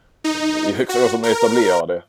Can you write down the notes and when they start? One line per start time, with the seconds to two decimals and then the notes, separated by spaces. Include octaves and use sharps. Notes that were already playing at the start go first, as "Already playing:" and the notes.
0.24 D#4
0.89 F#4
1.23 A#4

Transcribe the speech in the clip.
eh, i högsta grad som etablerade.